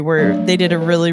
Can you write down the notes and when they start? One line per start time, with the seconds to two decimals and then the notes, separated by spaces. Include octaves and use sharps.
0.18 F#3 A3 D4 D5
0.66 B4
0.81 B4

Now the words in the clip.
were they did a really,